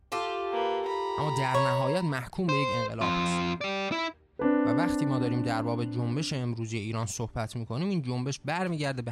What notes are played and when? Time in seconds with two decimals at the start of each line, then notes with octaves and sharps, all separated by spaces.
0.12 F4 G4 A4
0.53 A#3 B4
0.86 A#5 B5
1.54 C#5
2.49 C5
3.01 F2 F4
3.61 G4 D5
3.92 E4
4.39 C4 D4 B4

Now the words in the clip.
اما در نهایت محکوم به یک انقلاب هست. و وقتی ما داریم در باب جنبش امروزی ایران صحبت می‌کنیم این جنبش برمیگرده به